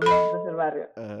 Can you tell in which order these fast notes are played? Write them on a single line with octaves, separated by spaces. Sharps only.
A4 B5 D#5